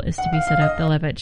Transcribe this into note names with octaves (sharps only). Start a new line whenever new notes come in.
F#5
F5
F5
D#5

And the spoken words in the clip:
is to be set up, the Levites